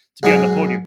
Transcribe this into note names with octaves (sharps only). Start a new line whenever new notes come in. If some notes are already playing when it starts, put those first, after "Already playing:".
B1 G#2 F#3 G#4 D#6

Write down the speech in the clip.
to be on the podium.